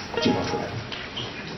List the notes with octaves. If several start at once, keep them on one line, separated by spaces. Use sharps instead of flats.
A4 A#4 D#5 G#5